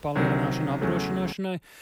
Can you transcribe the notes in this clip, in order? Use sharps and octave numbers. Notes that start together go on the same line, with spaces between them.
C2 C3 D#3 F#3
E2 C#3 F#3 A3